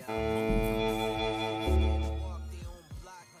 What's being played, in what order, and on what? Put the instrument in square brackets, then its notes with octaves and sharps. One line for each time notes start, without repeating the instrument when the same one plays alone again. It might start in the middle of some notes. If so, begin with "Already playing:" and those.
[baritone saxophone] A2
[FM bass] E1
D2